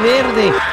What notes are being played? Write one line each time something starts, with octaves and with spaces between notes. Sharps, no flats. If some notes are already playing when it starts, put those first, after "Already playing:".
Already playing: D3 F3 G#3
G4 A#4